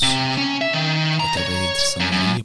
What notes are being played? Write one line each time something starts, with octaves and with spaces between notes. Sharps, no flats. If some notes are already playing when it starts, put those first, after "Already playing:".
C3
C#4
E5
D#3
A#5
C#5
F#2
F#2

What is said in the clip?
de Jesus, através da intercessão de Maria,